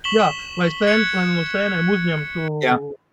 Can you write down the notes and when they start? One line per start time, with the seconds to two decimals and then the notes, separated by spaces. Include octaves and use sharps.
0.04 C#6 B6 E7 F#7 G7
0.87 F#6 G#6 C#7